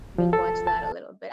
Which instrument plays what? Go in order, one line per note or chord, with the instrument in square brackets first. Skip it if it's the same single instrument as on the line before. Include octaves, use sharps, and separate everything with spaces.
[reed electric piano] F3
A4
A5